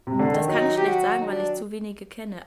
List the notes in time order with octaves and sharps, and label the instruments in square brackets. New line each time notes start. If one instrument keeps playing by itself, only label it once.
[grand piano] C3
D3
D#3
[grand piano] F#3 [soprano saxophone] D#4
[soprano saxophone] G4
F#4
D#4
D4